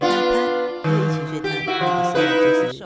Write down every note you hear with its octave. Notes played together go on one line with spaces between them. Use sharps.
B3 D4 F4
D#3
G4
E4 F#4
F3
D#4 E4 B4